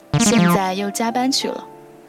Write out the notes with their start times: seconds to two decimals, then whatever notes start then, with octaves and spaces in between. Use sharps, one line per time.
0.14 D3
0.20 A#3
0.26 G#3
0.32 A#3
0.38 F3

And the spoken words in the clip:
现在又加班去了。